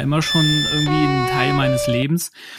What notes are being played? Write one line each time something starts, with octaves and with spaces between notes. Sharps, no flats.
A6
F#4
D5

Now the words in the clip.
immer schon irgendwie ein Teil meines Lebens.